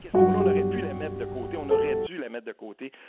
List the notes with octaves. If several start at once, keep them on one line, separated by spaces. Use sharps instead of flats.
G2 F#3 F#4
G4
A4